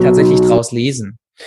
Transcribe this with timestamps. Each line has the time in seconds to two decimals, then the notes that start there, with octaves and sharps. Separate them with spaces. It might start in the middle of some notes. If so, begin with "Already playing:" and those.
Already playing: B2 F#3
0.19 D#4